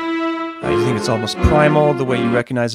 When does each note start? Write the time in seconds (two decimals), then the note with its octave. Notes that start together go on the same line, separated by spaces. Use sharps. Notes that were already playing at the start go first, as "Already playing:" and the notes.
Already playing: E4
0.64 D3 F3 G#3 F4
1.00 F#4
1.36 F#3 B3 D4 F4
2.08 G3 A#3 C#4 F4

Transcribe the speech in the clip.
Uh, you think it's almost primal. The way you recognize